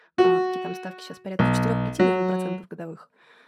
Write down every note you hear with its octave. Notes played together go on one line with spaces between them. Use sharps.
F#4
B1
F#3